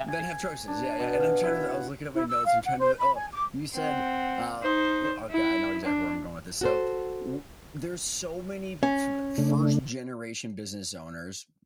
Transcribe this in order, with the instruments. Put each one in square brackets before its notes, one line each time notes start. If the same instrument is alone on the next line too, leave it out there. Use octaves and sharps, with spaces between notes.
[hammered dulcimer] G#5
D4
B2
F5
E4
F#5
[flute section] E4
E6
F5
F#5
C5
B5
G#5
D6
[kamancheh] C4 F#5
D#4 C5
E4
D4
[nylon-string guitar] F#4 A4 C5
[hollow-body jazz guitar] C#4
[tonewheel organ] C#3 A3 D4